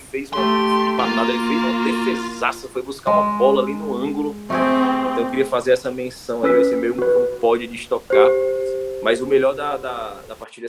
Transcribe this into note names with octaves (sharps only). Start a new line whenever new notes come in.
A3 G4 C6
A#3 F4
G#3
A3 C4 G4 G#4
C#4 B4 E6 B6
F#4 B4
G4 C5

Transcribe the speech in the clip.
fez uma empatada, ele fez uma defesaça, foi buscar uma bola ali no ângulo. Então, eu queria fazer essa menção aí, vai ser meio que um pódio de estocar. Mas o melhor da, da, da, partida,